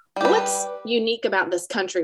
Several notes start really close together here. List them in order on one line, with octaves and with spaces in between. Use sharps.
G3 G4 B4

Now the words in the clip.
what's unique about this country?